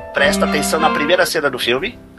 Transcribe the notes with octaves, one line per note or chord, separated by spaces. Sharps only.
G3 D#5
F5
A#3 C5